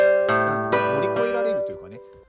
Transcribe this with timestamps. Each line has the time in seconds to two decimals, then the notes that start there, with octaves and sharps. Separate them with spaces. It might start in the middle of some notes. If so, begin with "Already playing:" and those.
Already playing: G3 C5
0.28 A2
0.72 G3 B4
1.16 G3